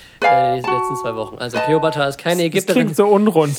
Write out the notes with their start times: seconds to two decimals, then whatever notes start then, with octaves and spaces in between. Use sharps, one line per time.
0.22 B4 D5 F5 G#5
0.64 F#4 A5
1.54 B4 D#5 A5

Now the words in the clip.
äh, die letzten zwei Wochen. Also Cleopatra ist keine Das Ägypterin, klingt so unrund.